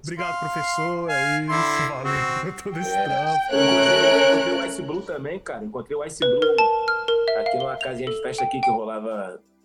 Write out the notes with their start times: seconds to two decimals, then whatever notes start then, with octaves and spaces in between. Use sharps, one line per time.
0.19 F5 C6
1.08 F5 G#5
1.49 D3 E4 C6
2.04 C4 F#4
2.75 G5
3.51 A3 C#4 A#4 C#5 F#6 D7
6.22 B4
6.42 A#4
6.58 A5
6.88 F6
7.08 A#4
7.28 E5
7.46 F5
7.60 G7
7.81 F7
8.07 A4
8.38 G5
8.63 G5